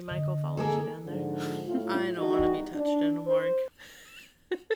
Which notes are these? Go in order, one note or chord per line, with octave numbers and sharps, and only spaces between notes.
D3 D#5
A#3 G#4 A4
G#2 D3 F3
A2 F4
E2 A2 G3 D#4 F#4 D#5
D4
C5